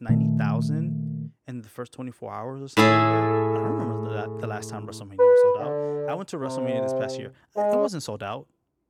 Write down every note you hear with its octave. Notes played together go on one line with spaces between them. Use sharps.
A#2 D#3 A3
A2 E4 G#4 A4
B4
D3
C3
G#3